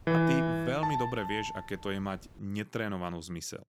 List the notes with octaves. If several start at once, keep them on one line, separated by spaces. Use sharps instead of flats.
E3
A5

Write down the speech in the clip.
A ty veľmi dobre vieš, aké to je mať netrénovanú zmysel.